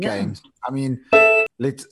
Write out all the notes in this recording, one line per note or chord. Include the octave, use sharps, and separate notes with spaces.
A4 E5 E7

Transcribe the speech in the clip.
yeah. Games. I mean, let's,